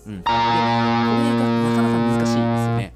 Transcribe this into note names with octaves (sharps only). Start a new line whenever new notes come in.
A#2 A#5